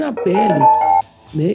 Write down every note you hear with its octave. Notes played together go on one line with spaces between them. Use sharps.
A#4
G#5
D#5
A5
G5